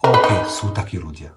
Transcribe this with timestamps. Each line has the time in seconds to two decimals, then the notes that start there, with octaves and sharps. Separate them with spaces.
0.04 A#4
0.14 B4
0.24 D#4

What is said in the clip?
OK, sú takí ľudia.